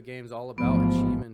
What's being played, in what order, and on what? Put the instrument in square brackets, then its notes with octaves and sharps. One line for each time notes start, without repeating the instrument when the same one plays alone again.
[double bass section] A1 G#2 F3 [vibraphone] B3